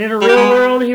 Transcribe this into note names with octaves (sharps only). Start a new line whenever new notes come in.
G3
G4
G#3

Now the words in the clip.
in a real world, he